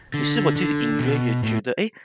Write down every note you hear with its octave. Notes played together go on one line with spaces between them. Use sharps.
D3
D3
B2
A2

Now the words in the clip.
你是否其实隐约也觉得，哎，